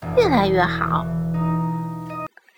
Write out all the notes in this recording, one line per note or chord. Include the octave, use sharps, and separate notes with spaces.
E1
E3
D#4
D#5